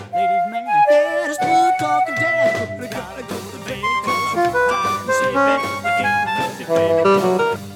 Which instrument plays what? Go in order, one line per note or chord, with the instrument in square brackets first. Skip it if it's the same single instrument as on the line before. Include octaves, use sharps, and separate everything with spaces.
[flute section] F5
G#5
D5
F#5
E5
[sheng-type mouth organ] C6
C#6
F4
B4
D6
C5
C#4
C#6
F5
G#5
A5
[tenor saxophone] E3
E3
G3
F#3
A#4